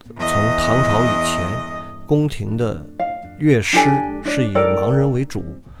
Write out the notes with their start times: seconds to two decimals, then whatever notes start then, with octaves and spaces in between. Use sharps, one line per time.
0.17 E2 D#5
2.99 F5
3.73 D4 G4 A4 G#5
4.25 D4 D5
4.55 A4 A#4 D5 G5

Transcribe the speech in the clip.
从唐朝以前，宫廷的乐师是以盲人为主。